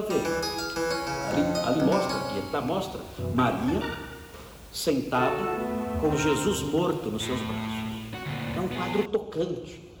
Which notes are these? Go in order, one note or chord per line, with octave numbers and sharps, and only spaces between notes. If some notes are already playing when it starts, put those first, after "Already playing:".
G3
E3
G#4
F5
E3
C#4
C#3
F2
D#5
B1
C3
C#4
F#2 B2 E3
C4 C#4 G4 G5
C#4
E2 D4 A5
A#4 A#5 D6 F#6
F#4 A4
A3 B3
C4 A#4
A2
F#4
D2 A#2
B3 G#4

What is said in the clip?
vejam, ali, ali mostra, Pietà mostra Maria sentada com Jesus morto nos seus braços. É um quadro tocante.